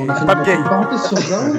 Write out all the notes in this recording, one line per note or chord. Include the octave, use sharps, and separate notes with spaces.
C#4 F5
F4
C#5
A#3
A#3 C#5
C#4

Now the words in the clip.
On a fait pas de gay. parenthèse sur Zao.